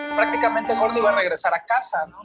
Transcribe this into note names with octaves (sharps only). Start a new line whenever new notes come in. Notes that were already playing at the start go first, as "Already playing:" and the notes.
Already playing: D4
A5
A#5
A#3 G5
D6
C#6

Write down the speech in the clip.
prácticamente Gordy va a regresar a casa, ¿no?